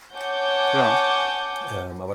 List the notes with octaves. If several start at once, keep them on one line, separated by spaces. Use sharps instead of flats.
C#5 F#5 G#5 A5 D6 G6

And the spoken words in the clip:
Ja. Ähm, aber